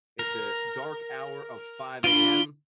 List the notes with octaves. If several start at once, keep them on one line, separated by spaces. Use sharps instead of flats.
A#4
D4 F4 F5 B5 D7 D#7 G7